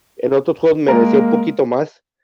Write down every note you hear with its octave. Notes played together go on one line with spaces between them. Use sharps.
G#3 A#3 A#4